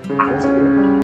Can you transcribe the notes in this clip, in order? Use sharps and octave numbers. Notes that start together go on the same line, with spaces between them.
C#3
D2
C#4
C#3
G3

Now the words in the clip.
韩国。